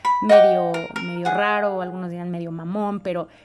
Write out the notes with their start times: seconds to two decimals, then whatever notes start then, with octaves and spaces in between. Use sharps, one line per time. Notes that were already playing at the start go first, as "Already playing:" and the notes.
0.05 B5
0.29 D#5 F#5 G5 D6
0.74 A#4
0.96 A#4
1.25 G#4 F#5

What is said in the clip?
medio, medio raro, algunos dirán medio mamón, pero